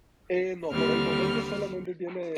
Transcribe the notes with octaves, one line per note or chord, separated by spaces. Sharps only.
D#2 D3 G3 C4 F6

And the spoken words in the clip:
Eh, no, por el momento solamente tiene...